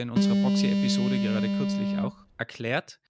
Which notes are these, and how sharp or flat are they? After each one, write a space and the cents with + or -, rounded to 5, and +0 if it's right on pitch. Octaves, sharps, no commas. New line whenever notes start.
G3 +25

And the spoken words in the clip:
in unserer Proxy-Episode gerade kürzlich auch erklärt.